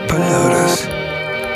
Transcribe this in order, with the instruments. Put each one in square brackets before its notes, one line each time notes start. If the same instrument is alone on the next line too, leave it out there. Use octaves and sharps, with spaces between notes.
[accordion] C3 D#3 G#3 C4 [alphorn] F3